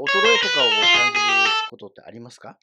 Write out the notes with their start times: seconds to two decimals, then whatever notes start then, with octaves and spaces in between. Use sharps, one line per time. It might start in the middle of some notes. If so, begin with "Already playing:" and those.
0.08 C#5
0.25 C5
0.35 A#4
0.43 B4
0.60 A#4
0.71 A4
0.82 F4
0.94 G#4
1.16 G#4
1.29 G4
1.45 A4